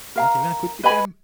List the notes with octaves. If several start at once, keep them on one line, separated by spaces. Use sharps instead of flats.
A#4 F5 A#5
B4 D#5 G#5 B5